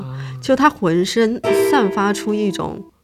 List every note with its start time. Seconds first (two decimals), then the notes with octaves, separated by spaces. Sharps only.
1.44 E4 F4 G4 A4 A#4 E5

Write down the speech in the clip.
啊就她浑身散发出一种